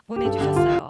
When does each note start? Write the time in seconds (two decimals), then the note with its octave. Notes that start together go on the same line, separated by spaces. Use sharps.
0.16 G4
0.25 G2 A4
0.41 D3 G4
0.56 F4